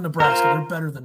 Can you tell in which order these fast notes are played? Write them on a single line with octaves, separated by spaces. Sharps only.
A#4 C5 F4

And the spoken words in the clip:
Nebraska. They're better than